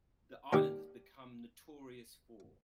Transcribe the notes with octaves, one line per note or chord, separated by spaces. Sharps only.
A#2 D#3 G4